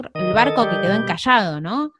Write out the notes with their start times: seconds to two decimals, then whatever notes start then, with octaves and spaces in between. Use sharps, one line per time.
0.15 D#3 D#5
0.38 D#3 A4
0.62 G3 G4
0.86 B2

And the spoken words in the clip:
el barco que quedó encallado, ¿no?